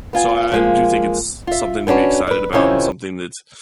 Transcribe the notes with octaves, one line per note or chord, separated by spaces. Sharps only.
B3 F4 G#5
F3 G#3 A#3
F4 E5
B3 C#4 D4 F#4 B4
B4 D5
C3 D#3 F3 C#4 D#4 E4